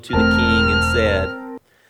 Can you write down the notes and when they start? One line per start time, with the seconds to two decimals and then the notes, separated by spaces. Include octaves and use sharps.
0.13 E1 A3 C4 A#4 A5 F6